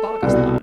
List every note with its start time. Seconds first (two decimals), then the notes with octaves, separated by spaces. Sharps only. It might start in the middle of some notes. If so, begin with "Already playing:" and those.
Already playing: A4
0.23 C2 B2